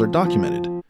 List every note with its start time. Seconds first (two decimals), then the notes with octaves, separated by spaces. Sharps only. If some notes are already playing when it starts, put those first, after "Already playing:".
Already playing: F3 C4
0.25 F3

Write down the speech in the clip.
are documented.